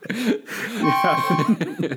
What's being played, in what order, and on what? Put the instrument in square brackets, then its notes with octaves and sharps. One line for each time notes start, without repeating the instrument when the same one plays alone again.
[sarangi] G5 [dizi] C6 [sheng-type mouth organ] C#6